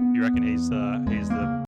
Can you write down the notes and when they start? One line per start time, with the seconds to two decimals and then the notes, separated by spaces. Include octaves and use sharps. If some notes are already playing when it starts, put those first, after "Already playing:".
Already playing: B3
0.34 E2
0.71 C#3
1.06 E2 G#3
1.30 A#3
1.42 C#3